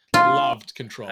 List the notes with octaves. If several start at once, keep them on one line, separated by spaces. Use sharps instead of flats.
F4